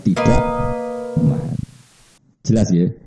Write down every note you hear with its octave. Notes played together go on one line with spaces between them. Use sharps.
A#3 B4 D#5